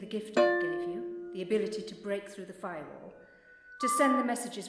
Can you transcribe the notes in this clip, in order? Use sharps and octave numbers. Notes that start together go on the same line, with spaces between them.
F4 D5
D6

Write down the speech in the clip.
the gift I gave you, the ability to break through the firewall, to send the messages